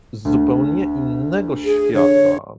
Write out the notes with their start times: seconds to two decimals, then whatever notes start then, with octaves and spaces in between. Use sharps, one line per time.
0.25 D2
1.65 G#4
1.94 D3 C#5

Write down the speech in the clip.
z zupełnie innego świata,